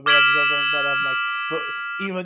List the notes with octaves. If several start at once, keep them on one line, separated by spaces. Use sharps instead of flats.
D6 F6 G#6 B6 D7 F#7